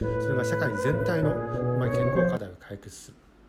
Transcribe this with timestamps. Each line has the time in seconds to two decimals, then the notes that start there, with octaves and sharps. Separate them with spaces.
0.01 A2 B4
0.93 A2
1.23 A#2 G#4
1.54 B2
1.85 A#2 C#5
1.94 B2
2.05 C3
2.15 F3 C5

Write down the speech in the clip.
それが社会全体の健康課題を解決する。